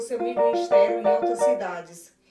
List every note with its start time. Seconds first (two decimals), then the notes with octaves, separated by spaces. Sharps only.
0.20 F4
0.36 A#4 D5 F#5
0.53 F4
0.71 A#4 D5 F#5
0.88 F4
1.04 A#4 D5 F#5
1.22 F4
1.39 A#4 D5 F#5